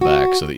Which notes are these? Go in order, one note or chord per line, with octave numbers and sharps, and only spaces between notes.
F#4